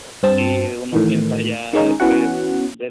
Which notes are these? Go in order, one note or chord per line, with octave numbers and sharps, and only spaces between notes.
G2 C4 A5
A2 D#3 E3
D#3 G#3 C#4 D#4
E3 B3 C#4 F#4 F#5